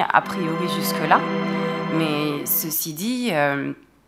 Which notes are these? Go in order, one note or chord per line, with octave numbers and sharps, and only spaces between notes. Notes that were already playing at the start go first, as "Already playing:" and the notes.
E3 G3 B3 C6